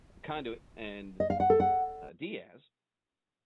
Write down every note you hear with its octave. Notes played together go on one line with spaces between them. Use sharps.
D#5
F5
F#5
A4
F#5